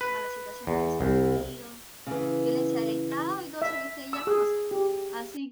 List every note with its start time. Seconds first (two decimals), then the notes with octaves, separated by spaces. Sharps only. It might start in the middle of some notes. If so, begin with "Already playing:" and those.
0.01 B4
0.67 E2
1.01 C2
2.07 C#3 E3
3.62 E5
4.13 E6
4.27 G#4
4.71 G4